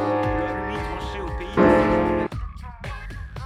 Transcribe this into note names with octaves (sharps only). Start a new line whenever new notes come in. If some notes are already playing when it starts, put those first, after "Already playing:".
Already playing: G#2 G#3 D4 F#4
G#2 F3 A3 D4